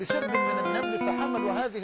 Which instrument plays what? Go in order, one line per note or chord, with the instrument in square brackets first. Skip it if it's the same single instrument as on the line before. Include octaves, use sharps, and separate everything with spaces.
[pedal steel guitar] G#3 C5
C#5
B3
C5
G#3
F4
F4
B3
F4
B3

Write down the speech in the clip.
بسرب من النمل فحملوا هذه